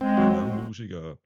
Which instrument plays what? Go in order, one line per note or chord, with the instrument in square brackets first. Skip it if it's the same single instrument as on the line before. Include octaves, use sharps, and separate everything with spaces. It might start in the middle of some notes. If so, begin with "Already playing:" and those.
[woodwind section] G#3 [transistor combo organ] C4
[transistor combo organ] F#3